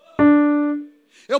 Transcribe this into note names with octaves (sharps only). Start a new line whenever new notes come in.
D4